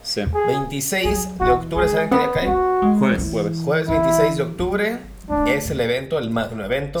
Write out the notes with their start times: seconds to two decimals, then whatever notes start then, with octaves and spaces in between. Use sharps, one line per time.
0.34 G#4
1.05 F#3 G#4
1.40 E3 F#4
1.76 G#3 G#4
2.11 B3
2.47 B3 F#4
2.82 G#3
3.12 F#3
3.18 E3
3.88 E3 E4
4.59 F#3
5.30 A3 D4